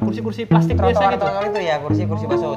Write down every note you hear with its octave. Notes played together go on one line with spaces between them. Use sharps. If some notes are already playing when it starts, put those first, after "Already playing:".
A2
E3
F2
F5
G#4
A5
G#2
F4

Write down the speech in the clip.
Kursi-kursi plastik biasa Trotoar gitu? trotoar itu ya kursi-kursi Oh. bakso.